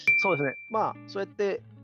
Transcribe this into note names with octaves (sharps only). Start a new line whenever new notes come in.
D7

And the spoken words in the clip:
そうですね、まあ、そうやって